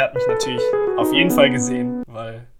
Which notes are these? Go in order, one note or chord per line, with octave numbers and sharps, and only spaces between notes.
B4
A4
A4
B4
G#4
F#4
D#4
C#4
B3